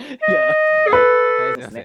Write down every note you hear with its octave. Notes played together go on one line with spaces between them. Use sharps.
D#5
G#4
A4 B4